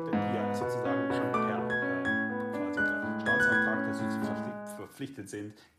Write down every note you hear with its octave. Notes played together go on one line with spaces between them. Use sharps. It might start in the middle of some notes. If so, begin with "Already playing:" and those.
Already playing: E3
G#2
B3
B2
C#4
B2
A3 D6
B2
G#6
C#4
A2 G#6
B3
D4
G#3 F#6
A2
B3 G#6
F#6
A2 G#6
C#4
A2
G#3